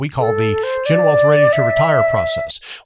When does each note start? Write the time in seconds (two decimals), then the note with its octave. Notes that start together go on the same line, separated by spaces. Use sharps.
0.19 A4
0.63 C5
0.85 D5
1.52 E5